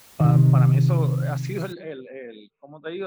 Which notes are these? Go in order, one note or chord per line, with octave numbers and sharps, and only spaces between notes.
C3 D#3